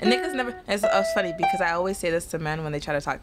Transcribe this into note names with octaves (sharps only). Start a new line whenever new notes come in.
F#4
E5
G5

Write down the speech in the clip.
And niggas never. It's, it's funny because I always say this to men when they try to talk